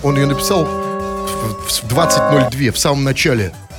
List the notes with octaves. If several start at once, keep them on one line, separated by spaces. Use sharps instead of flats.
G3 C#5
G#2 C4 D#4 C#5 F#5